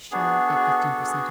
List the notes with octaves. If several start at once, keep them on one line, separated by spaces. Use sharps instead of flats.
B3 D4 F#4 G#4
A4
G#4
A4
G#4